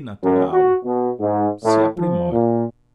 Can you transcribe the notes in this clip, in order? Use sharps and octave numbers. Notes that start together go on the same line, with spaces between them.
F#2
F#4
B2
G#2
A2
F3
A#2